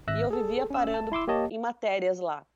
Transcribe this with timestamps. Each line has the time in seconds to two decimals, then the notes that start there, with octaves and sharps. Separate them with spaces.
0.08 G#1 E5 E6 F#6 A#6
0.31 G#4 A4
0.70 C#4 E6
0.94 A5
1.12 E4 C6 D6 E6
1.28 A#3 G4 C#5 D#5 A5